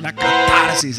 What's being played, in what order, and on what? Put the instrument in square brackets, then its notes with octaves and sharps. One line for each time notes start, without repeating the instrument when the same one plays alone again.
[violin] E4 B4 [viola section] C5 F#5 A#5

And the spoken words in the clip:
una catarsis